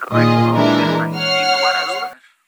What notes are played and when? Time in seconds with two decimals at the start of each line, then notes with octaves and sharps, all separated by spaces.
0.13 A#2 D#3 F4 G#4 D#5
0.53 E3 G#3 D4 E4 A#4
1.15 C#5 F#5 F6 C7